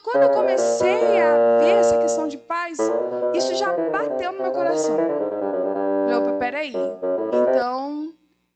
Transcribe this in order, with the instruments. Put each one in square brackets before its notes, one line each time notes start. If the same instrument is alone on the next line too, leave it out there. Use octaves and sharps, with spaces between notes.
[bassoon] C#3
C#3
B2
C3
A#2
B2
A#2
A2
A#2
B2
B2
B2
C3
C3
F3
E3
D#3
D3
C3
C3
C#3
D#3
D#3
E3
D3
G#2
G#2
G2
F#2
G2
G2
F#2
F#2
A2
B2
C3